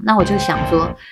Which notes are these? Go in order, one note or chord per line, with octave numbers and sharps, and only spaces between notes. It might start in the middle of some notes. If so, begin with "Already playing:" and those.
C#2 G#2 C5 G5
A#1 E2 A2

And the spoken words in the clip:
那我就想说，